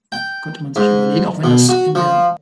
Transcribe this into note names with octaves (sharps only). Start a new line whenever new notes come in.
G5
G#2
B2
F#4
F3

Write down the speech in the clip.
Da könnte man sich überlegen, auch wenn das in der,